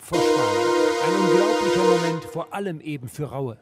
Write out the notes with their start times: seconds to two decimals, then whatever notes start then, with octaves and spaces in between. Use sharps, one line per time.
0.12 D#4 F4 A#4 B4 C6